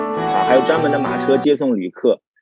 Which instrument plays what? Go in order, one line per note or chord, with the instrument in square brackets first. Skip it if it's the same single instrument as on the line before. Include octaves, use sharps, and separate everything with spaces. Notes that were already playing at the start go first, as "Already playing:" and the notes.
Already playing: [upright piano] A3 D4
[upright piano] E3 [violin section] F#4
[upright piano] A3 D4
[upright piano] B2 [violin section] G4
[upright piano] F#3 B3 F#4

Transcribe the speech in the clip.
啊，还有专门的马车接送旅客。